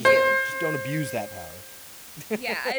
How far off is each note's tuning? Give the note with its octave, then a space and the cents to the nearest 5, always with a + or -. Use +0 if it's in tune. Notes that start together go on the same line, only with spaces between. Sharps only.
C5 +25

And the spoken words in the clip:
do. Just don't abuse that power. Yeah, I